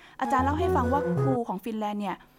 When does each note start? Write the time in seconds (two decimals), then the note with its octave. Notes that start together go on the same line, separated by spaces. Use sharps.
0.24 A#3 G#5
0.39 F2
0.58 F2 F#4
0.82 B4
0.94 F3
1.16 C3 G#4